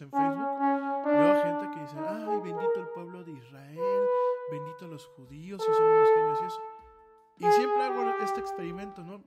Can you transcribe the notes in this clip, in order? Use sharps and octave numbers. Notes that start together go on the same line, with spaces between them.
C#4
C#4
D4
D#4
G#4
A#4
B4
A4
G#4
G4